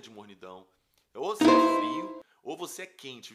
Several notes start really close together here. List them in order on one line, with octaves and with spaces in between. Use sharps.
D#4 E4 C5